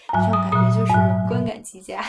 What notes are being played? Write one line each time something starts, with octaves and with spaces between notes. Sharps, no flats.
A#5
G#2 F#3 G#5
D#6
A#2 F#3 D#6
G#2 F#3
B2 F#3